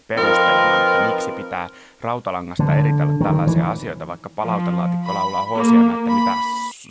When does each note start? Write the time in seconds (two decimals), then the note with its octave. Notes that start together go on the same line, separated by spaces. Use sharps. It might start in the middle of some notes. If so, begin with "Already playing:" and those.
0.16 F3 C4 D#4 A#4 B4
2.59 D3
3.21 D#3
3.47 E3
4.42 F3
5.06 B5
5.55 A#3
6.09 B5